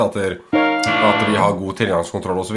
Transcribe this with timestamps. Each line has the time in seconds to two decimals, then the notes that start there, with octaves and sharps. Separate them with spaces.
0.53 D#4 A#4 C#5 F5
0.86 A2 E3 D4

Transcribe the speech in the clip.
At, der, at de har god tilgangskontroll osv.